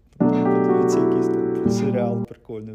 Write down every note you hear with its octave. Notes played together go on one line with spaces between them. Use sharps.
B2 F#3 A3 D4
G4
F#4
E4
A#2 G3